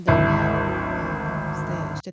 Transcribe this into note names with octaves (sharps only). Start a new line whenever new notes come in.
G#1 D2 E4